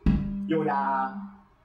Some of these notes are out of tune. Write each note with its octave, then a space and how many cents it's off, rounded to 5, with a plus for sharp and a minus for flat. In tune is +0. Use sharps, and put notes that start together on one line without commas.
G3 +20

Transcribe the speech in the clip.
โยดา